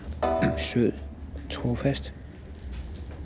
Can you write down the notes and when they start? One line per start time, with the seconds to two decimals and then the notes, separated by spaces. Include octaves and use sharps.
0.23 G3 B3 E4